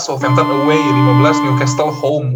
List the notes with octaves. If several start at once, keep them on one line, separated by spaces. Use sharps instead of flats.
D4 C6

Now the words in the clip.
Southampton away, 15 Newcastle home.